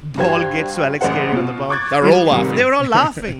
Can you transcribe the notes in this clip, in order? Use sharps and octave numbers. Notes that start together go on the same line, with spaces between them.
G2 F#4 G4 C5 G#6
A1 G#4 C5 F#5
B2 F4
C#6 D6 F#6 G#6 A6
F3 G3
G#2 C3 D#3 G3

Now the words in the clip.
ball gets to Alex Carey on the bounce. They were And all laughing. They were all laughing.